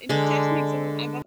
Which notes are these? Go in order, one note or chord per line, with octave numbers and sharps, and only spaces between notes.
D3 G#3